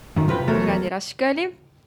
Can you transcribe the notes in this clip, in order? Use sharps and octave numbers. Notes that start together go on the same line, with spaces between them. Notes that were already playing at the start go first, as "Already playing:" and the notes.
F#2 D#3
C3 F4 B4 G5
E2 F#3 A3 A4 A#4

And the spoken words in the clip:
kuradi raske oli,